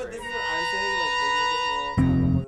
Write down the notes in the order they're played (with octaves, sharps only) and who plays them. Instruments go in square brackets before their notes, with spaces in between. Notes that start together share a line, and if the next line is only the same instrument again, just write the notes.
[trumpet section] B4 A#5
[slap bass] F1 D#2 C4